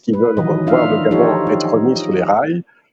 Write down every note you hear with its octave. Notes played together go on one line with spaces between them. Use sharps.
B4
D#3 E3 F#3 D#5
D4 D#4 F4 E5 F5
F3 D#4 F4 G4 A4 C#5
D#4
D#5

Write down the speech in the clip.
qui veulent voir le Gabon être remis sur les rails